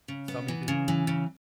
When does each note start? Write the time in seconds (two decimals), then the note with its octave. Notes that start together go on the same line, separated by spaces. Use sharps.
0.08 C#3
0.28 B3
0.48 E3
0.68 C#3
0.88 E3
1.07 C#3